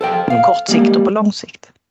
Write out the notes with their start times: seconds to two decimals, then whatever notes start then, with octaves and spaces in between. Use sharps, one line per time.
0.01 A4 C5 G5
0.30 F5
0.69 G3 G#3 A#3